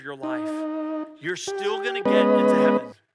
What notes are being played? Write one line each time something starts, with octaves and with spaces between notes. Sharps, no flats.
D#4
G4
G#3 B3 C#4 B4 D#5